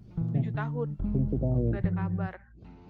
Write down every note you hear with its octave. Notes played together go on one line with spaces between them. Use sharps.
A#2 E3
D3
F1 G#3
A1
G2 F3 F#3